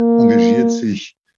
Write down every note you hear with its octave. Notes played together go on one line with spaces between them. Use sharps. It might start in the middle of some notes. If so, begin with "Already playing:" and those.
Already playing: A#3